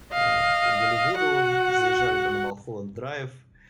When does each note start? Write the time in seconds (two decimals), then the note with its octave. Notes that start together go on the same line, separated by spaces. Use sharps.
0.13 D#5 F5
1.18 F#4 F#5